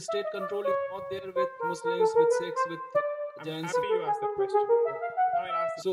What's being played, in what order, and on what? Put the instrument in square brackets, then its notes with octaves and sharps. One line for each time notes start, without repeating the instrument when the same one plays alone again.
[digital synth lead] E5
D#5
D5
C#5
C5
A#4
A#4
A4
A#4
B4
C5
D5
B4
A4
G#4
G#4
G4
G#4
A#4
E5
F5
F#5
F5
E5